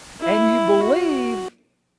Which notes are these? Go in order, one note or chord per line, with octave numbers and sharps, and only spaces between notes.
E4
F#4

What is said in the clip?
and you believe